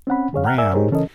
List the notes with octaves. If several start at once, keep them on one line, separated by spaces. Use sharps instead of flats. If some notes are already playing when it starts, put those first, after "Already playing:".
C4 C#4 F#5 B5
D3 G#4 C#5 F5
F#5 G5 A#5 F6 F#6
A#4 D5 E5 G#5 E6
D#4 G4 G#4 A#4 C5 C#5
C#3 E3 C#4 A4 A#4 D#5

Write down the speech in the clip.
RAAM,